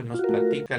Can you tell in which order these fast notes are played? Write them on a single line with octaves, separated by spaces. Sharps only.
F4 F#4 A#4 A3